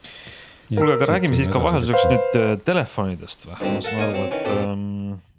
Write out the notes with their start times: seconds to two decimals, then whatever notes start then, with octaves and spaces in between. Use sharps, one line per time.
0.77 A#4 E6
1.93 B4 C5 F5
3.60 D2 G2 D#3 G3 C4
3.84 A4 A#4 F5 F#5 A5
3.98 A#3 D#4 C#5 D#5 F5 G#5
4.14 F#3 C4
4.31 D#3 E3 C#4
4.45 A#1 F2 G4 A4 C5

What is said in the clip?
kuulge, aga räägime siis ka vahelduseks nüüd äh, telefonidest või, ma saan aru, et ähm,